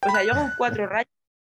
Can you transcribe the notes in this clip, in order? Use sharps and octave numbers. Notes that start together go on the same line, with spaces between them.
G5
B5
F#6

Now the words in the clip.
O sea, yo hago cuatro rayas